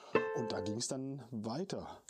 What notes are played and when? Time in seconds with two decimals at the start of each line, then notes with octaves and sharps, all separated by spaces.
0.15 A4 C5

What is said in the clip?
Und da ging es dann weiter.